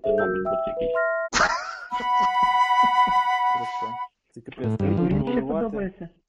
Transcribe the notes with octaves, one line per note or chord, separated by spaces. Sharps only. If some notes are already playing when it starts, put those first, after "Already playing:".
G#4 A4 C5 E5
F#4 A#4 E6 G6
E5 G5 E6
B4 E5
E5 C6 F6 A#6
F#5 B5
A2
G2
F3
D2
B3